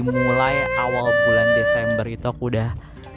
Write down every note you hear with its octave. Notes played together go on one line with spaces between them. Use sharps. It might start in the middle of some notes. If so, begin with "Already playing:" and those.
B4
C5
D5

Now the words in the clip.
mulai awal bulan Desember itu aku udah